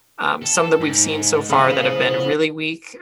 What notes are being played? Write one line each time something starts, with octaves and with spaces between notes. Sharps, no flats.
D#2 A4
G#2
A2 C#3 F3 B3 F5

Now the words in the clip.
um, some that we've seen so far that have been really weak.